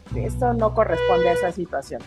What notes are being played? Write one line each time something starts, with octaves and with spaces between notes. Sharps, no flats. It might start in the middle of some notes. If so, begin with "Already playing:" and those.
B1 B2
B4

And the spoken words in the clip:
Esto no corresponde a esa situación.